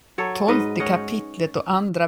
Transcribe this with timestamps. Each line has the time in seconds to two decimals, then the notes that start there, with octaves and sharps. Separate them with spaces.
0.18 F#3 A4 C#5
0.48 G#2 B4 D#5
0.80 C#4 D#5 F#5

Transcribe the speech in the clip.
12 kapitlet och andra